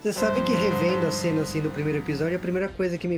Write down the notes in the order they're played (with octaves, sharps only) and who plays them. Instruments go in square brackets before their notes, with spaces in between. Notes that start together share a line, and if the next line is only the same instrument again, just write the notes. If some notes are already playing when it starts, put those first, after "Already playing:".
[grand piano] G2 [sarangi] C5
[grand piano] F2
G2
G#2
G2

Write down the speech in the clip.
Você sabe que revendo a cena assim do primeiro episódio, a primeira coisa que me